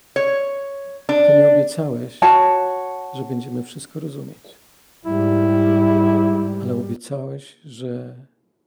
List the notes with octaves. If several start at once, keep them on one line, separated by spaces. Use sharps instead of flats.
C#5
D4
F#4 C#5 A5
G#2 G3 E4